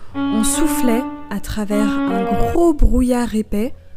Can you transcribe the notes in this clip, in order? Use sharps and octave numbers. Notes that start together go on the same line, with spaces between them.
C#4
D4
C#4
A#3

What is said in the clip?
on soufflait à travers un gros brouillard épais